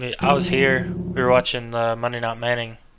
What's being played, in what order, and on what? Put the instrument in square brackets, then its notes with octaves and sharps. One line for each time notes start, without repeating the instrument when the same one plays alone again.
[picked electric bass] D1 F3 F#3